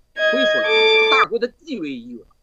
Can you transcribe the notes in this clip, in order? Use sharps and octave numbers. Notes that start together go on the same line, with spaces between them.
D#5 G#6
A4 D6